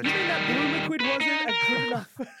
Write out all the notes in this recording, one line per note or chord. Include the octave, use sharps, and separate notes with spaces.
D#3 G3
B4 C#5
D#4
A#4